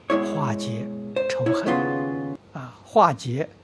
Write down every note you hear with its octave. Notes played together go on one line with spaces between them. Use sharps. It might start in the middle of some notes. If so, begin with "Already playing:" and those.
B2 G#3 E4 C#5
C5
E4 C#5
D#2 C#3 B3 F4 C6